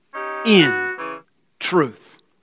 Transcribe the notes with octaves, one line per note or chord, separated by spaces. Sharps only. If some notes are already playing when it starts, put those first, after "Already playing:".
C#4 D#4 G4
B3 F#4
C#3 E3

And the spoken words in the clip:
in truth.